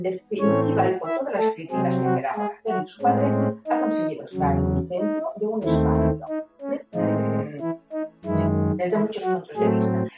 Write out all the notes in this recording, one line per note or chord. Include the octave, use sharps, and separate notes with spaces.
A2 E3 A3 C4 C#4 C#5
E4 E5
A3 A4
C3 F#3 G#3 C4 G#4
F#3 F#4
G#3 G#4
F#3 F#4
A2 G#3 C4 C#4
C#4
D#4
E2 C#3 F#3
D#4
D#2 D#3 E3 A3 C4 E4
E3 E4
D#4
C#4
A2 G#3 C4 D#4
E3 E4
D#4
F#2 D#3 E3 G#3 E4
E3 E4
F#3 F#4
A2 F#3 G#3 A3 C4 G#4